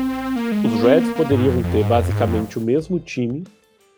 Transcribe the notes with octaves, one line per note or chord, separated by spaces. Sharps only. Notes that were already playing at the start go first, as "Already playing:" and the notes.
Already playing: C4
A#3
G#3
A#3
C4
A#3
A#3
G#2
F2
F2
G#2
F2
G#2
F2